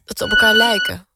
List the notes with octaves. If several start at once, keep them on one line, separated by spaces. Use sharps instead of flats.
F#6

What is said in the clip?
Dat ze op elkaar lijken.